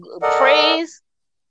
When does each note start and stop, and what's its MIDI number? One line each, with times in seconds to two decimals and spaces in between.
0.22 0.73 69
0.22 0.73 70
0.22 0.73 74
0.22 0.73 75
0.22 0.73 78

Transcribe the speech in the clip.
Praise.